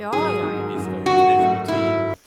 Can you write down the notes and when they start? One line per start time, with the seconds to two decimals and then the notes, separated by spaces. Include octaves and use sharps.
0.13 G#2 D#3 F#3 G#4
0.43 G#2 D#3 F#3
0.74 F#2 D#3 F#3
1.06 F#2 D#3 F#3 F#4
1.38 G#2 D#3 F#3 A3
1.68 G#2 D#3 F#3 A3 E4